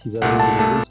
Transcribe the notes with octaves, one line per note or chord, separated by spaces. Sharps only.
C2 A#2 A3 F#5
A5
A#2 A3 A5